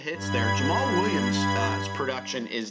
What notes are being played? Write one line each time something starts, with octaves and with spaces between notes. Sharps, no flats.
G2 B5 G#6